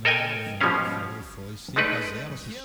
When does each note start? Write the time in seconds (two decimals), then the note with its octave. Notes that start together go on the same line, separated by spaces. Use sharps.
0.05 A4 A#4 D#5 G5 G#5
0.61 B2 F3 G3 B3 C#4 F5
1.76 G#3 A3 D#4 B4 D5